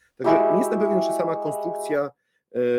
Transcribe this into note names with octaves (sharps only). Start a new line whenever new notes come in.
G#3 E4 F#4 G4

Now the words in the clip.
Także nie jestem pewien, czy sama konstrukcja